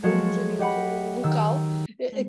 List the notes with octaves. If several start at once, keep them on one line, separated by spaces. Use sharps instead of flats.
F3 F#3 G#3 F#4 A4 C#5
G4 D#5 F#5 B5
D#3 E6